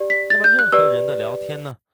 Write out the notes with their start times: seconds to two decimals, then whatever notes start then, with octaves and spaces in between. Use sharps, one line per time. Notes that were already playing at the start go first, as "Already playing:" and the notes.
Already playing: G4 D5
0.10 B6
0.30 A6
0.44 G6
0.59 F#6
0.72 G4 B4 D5 E6